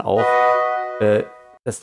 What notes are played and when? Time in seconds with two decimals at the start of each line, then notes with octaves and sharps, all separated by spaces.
0.17 F#4 B4 D#5